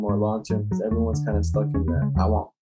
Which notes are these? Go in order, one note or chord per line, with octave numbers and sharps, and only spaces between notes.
G#2 G#3
G#2 F#3
F#3
E2 A3
D3
E2
D3
E2 C#4
B3
C#3
G#3
E2 F#3